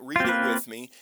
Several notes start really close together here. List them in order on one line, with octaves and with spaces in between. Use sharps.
F4 C4 A#3 B4